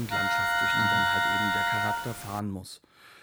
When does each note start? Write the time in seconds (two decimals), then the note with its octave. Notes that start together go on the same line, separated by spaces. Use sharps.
0.11 F5 A#5 F#6